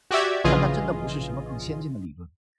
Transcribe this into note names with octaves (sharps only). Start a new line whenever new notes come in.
F#4 G4 D5 E5 G#6
A#1 C#3 E3 F4 G#4 D#5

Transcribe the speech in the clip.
但它真的不是什么更先进的理论，